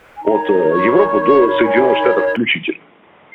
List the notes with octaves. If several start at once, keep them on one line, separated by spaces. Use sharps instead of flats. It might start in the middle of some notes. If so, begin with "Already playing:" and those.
G#5
D#4 A#4 C#5 A#5
A#5
C#6
B5
C#6
C#6
B5
G#5
B5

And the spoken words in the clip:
От э, Европы до Соединенных Штатов включительно.